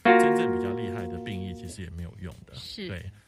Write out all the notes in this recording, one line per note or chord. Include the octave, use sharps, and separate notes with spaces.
A#3 F4 F#4